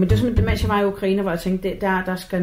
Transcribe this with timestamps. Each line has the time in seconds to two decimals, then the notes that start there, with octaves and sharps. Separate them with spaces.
0.10 G#2
0.36 F#2
0.48 E2
0.61 F#2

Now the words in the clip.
Men det var simpelthen, mens jeg var i Ukraine, hvor jeg tænkte, der, der skal